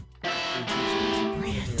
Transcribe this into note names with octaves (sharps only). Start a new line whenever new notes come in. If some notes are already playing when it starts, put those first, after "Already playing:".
F3 E5
G#3 A3 E4 G4